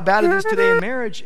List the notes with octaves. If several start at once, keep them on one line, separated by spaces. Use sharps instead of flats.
F4
G4
A4
A#4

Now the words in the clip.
bad it is today in marriage,